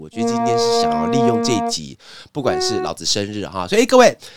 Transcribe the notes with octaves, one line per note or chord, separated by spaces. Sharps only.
A#3
F#4